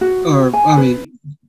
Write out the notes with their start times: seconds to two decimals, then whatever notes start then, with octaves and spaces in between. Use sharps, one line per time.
0.01 F#4
0.53 G#5
0.77 B4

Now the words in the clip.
or I mean,